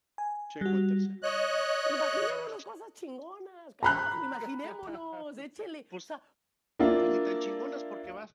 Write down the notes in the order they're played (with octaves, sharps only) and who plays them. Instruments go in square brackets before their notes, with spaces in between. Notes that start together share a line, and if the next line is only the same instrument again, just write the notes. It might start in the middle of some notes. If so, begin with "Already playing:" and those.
[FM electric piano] G#5
G3 F#4
[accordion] C#5 D#5 F#6
[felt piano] A#5 B5 F#6
[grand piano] A#3 D4 E4 F4